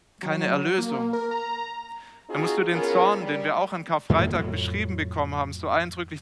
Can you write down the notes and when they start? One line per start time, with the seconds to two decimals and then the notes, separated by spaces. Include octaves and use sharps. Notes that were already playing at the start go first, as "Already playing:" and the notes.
0.23 F#3
0.78 A#3
1.13 A#4
1.31 A#5
2.28 C4 D#4 F4 F#4 G#4
2.72 B3 C#4 F4 G#4 A#4
3.20 G3
4.10 F2 D#3 G#3 A#3
4.35 F2 A2 F#3